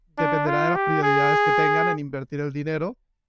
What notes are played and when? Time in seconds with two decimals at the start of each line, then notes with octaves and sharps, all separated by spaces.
0.18 D4
0.47 F4
0.76 G4
1.03 G#4